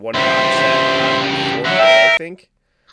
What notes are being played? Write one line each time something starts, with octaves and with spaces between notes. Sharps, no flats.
C#2 G3 C5 E5 C6
D3 F#3 E5 F#5
A4 A#4 E5 G5